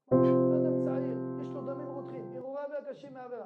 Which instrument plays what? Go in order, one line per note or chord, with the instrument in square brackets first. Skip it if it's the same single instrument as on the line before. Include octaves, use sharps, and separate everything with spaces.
[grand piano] C3 F3 C4